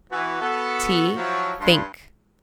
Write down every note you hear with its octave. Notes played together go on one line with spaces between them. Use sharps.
E3 B3 F#4
B3 A4
F3 F#3 E4
G2 C6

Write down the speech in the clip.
T, think.